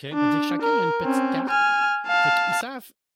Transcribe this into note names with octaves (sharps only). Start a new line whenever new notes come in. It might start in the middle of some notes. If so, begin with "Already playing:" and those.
D4
A#4
C4 C#4
G#5 F6
F5 A5